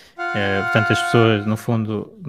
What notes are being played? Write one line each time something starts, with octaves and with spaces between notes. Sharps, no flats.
F4 F5 F#5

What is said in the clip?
É, portanto, as pessoas, no fundo,